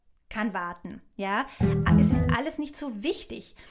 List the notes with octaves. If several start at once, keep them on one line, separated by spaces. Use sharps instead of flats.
D#1 G3
E2 E3 G#3
G#1 E2 B3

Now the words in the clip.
kann warten. Ja, es ist alles nicht so wichtig.